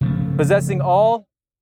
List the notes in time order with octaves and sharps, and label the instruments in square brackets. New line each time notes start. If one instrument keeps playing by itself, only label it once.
[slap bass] C#3 F3 A3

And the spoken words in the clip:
Possessing all,